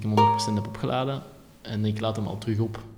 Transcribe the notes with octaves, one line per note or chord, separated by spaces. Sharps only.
A#4 C#5 A#5 D6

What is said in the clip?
hem 100 procent heb opgeladen en ik laat hem al terug op.